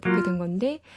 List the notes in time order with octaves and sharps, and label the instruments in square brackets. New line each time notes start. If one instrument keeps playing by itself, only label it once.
[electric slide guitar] F#3 A#3 [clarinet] F4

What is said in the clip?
보게 된 건데